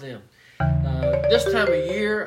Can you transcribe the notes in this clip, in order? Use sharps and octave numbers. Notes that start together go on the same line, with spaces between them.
D#2 C#3 E3
D5
C#5
D5
C#5
G4
C5
C#5